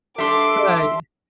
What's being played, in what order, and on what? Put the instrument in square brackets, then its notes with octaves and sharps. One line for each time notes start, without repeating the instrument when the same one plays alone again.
[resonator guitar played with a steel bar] G3 D4 [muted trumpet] A4 [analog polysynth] E5 C6 [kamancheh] D6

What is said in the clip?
对